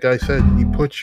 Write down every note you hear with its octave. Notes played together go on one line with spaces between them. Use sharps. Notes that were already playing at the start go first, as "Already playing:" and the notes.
E3
D#1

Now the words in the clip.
guy said, he put